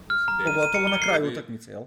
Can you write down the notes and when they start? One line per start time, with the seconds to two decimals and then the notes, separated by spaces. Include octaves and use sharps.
0.10 F6
0.28 A#5
0.47 D#7
0.63 D#7
0.74 C#7
0.87 G7
1.02 C7